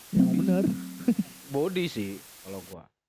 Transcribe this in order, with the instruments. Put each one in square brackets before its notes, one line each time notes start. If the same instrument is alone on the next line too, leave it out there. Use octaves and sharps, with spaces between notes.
[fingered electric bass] F#3 A3 C4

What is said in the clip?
Ya emang bener. Body sih kalau gua.